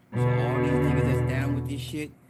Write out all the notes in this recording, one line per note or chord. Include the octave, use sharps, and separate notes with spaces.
E2 B2 D3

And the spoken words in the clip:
So all these niggas that's down with this shit